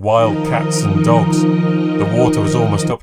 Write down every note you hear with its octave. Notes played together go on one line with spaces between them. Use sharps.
D#3 F3 D#4 A#4 D#5